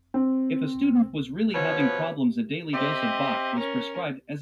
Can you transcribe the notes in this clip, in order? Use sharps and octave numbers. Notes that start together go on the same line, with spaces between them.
C4
B2 F3 B4 C#5
C4 G4 C5 D#5 E5
C#4 A#4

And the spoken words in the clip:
If a student was really having problems, a daily dose of Bach was prescribed as